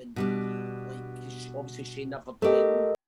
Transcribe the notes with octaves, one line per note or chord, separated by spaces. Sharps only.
B2 G3 D4
A3 G4 A4 A#4 D#5